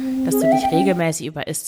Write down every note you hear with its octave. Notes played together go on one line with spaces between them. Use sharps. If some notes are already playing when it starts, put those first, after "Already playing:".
Already playing: C4
G#4
E5
G5
G5
C#4 G5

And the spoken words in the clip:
dass du dich regelmäßig überisst.